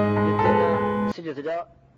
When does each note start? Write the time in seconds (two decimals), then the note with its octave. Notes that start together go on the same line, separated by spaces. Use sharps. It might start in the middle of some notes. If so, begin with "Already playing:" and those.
Already playing: G#2 G#3 D#5
0.17 G#3
0.39 A4
0.45 G#3 B4
0.74 G#3